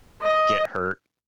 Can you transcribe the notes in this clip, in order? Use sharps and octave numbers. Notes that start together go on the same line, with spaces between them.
D#5